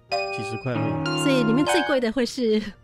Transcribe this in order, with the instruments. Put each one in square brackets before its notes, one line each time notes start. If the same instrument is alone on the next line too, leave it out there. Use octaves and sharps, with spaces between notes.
[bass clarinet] G4 [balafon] D5 F5 [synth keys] D#7
[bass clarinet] A#2 [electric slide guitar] D#3 C#4
[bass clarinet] F4 [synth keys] F6
[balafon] D5 A#5 C6 [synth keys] F#5 G#5 G6